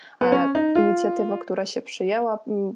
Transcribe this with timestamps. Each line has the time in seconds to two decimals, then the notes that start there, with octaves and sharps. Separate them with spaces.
0.21 B3
0.32 C#4
0.55 D#4
0.75 F4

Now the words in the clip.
E, inicjatywa, która się przyjęła,